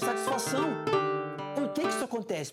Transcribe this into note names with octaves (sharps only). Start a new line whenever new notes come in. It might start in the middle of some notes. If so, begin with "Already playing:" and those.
A3 G4
C5
A#4
D#3
G4
A4
A4
D3 G4
G3
A3 G4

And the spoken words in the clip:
satisfação. Por que, que isso acontece?